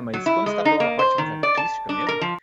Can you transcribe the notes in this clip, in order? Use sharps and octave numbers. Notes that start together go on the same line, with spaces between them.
F#3
E4
G#3
D#4
A#3
C5
D#3
D5
A5
D4
A#4
F3